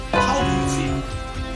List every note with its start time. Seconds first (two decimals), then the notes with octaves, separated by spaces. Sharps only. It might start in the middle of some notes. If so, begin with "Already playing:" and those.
0.13 G2 F4 B4 B5
0.38 C#3 F#4